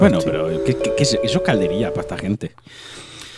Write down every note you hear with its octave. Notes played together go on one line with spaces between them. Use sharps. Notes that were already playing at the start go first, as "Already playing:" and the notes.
Already playing: C#5
E4
G4
E4
A4 C#5
F#4
C#5
F#4
A4 D5